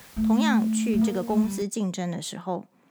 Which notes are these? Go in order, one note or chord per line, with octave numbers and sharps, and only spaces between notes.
A3
A3
A#3
A3
G3